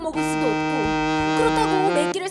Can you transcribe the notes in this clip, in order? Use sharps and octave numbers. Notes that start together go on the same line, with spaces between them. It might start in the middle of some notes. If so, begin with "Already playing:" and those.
D#3
F3